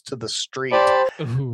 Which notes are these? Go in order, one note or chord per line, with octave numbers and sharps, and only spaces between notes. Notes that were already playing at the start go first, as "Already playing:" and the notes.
G4 C5 D5 A5 B5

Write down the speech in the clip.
to the street Ooh.